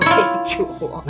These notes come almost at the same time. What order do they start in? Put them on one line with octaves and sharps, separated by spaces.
C#5 E4 F4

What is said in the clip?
为主。